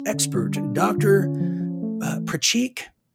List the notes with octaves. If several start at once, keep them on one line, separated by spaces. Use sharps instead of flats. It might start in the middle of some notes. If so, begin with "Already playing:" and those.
Already playing: C#4
D3
G3
D4
F4
D3
C#4
F3
F3
A3
E3